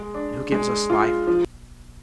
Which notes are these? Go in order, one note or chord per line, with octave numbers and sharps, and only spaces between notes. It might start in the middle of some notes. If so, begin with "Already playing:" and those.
Already playing: G#3
D4
G#3
F4
F3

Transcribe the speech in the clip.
and who gives us life.